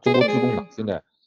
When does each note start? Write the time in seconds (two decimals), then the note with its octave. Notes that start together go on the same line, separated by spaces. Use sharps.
0.07 G#4
0.14 C5
0.21 D5
0.28 G#4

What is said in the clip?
中国自公党现在